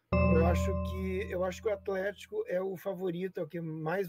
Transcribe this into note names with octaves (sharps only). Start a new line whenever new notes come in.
E2 B2 F#3 D5 C6 E7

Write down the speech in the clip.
Eu acho que eu acho que o Atlético é o favorito, é o que mais